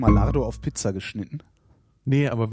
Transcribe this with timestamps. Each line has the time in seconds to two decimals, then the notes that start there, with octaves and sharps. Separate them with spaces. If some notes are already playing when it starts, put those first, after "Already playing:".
0.07 A#1 G#2 C6 C#6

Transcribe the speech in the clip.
mal Lardo auf Pizza geschnitten? Nee, aber